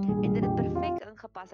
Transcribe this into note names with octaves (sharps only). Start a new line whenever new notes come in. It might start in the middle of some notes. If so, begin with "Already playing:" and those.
Already playing: G3
A#1 G#4
A#1
F2 G4
F2
F4